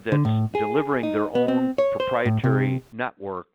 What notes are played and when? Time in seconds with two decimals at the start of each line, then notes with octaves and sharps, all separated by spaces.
0.12 D3
0.25 A2
0.55 G#4
1.03 D#4
1.35 B3
1.48 C4
1.78 C#5
2.00 C5
2.26 A2
2.44 C3